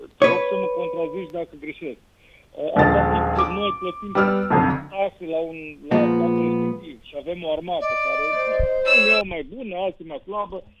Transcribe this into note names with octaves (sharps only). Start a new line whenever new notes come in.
B4 C#5
D#1 A#1 D3 G#3 A6
D6
G3 B3 D5 E6 F6
B1 F2 D3
A#2 F3 G#3 B3
D5 D#5
C5
C#5 E6